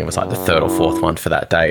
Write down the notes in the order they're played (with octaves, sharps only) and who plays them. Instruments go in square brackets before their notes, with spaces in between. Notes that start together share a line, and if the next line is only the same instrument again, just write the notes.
[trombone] F#2
[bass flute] E4